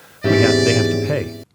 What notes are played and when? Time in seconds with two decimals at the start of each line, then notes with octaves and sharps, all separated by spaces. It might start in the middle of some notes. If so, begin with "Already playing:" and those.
0.24 E2 G#2 C4 C#4 G4 D5 E5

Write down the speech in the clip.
we have they have to pay